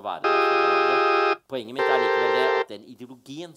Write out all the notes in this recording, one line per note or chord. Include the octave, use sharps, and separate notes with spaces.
F4 G4 G#4 D#5 D#6 E6
G4 A4 A#4 C5